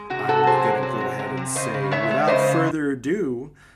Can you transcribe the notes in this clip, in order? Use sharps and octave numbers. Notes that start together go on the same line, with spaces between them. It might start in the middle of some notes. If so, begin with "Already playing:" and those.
Already playing: G#3
C3 F#4
C3 F#4 A4
F#3 G#4 C5
C3
F#3
C3
C3
C3
C#3 C5 D#5
C#3
G#3 C#5 E5
G#3
C#3 C5 D#5
C#3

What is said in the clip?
I'm going to go ahead and say, without further ado,